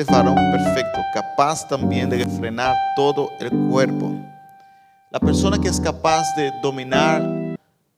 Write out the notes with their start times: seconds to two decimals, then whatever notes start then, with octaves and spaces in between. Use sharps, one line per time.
0.08 F#2 D3 F#3 G5
0.37 F#5
0.66 E5
0.94 G5
1.79 G2 D3 F#3 A#3 C#4
2.65 G5
3.51 D3 G3 B3
5.22 E2 D3 F#3
6.07 G5
6.93 E3 G3 B3 E4 G4 E5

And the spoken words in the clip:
es varón perfecto, capaz también de frenar todo el cuerpo. La persona que es capaz de dominar